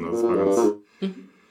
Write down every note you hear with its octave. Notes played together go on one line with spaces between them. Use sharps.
A#2
A#2
G2
G2
A#2
G#2